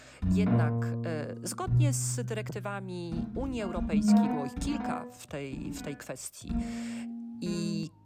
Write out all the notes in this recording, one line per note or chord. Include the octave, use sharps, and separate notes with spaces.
F#2
A#2
B2
A#3
D#4
D4
A#3
A#3
G#3
A#3
B3
D4
A#3
B3
D4
D4
B3
A#3
G#3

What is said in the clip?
jednak e, zgodnie z dyrektywami Unii Europejskiej, było ich kilka w tej, w tej kwestii, i